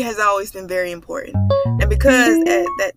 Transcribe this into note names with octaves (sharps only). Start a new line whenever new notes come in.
G2
C#5
A#2
C2
C4
E4
F4
C#6